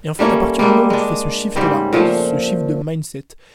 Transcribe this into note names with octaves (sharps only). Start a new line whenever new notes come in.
G3 A3 A#3 C#4
G3 G#3 A#3 D4
G#3 D4
G#2 C#3 G3 C4
A#2 F3 A3 F5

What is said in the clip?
Et en fait, à partir du moment où tu fais ce shift-là, ce shift de mindset,